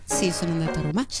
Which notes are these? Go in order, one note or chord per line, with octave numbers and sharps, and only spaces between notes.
G1 D#3 G#3 C#4 D4 G#4
A#3 F#4 C5